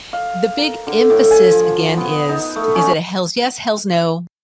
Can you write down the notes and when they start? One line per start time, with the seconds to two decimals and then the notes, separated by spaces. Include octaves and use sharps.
0.13 F5
0.58 A#4
0.87 D3
1.10 A2
1.31 G#5
1.51 F3
1.97 B3
2.29 D#4
2.56 A3
2.75 C#4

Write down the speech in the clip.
the big emphasis again is, is it a hell's yes, hell's no?